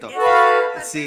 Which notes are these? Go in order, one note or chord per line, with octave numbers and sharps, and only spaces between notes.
F#4 A4 B4 F5